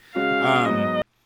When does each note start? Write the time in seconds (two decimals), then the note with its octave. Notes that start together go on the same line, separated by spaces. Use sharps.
0.15 C#3 G#3 C#4 F#4 F5
0.65 G#2 F#3 B3 D#5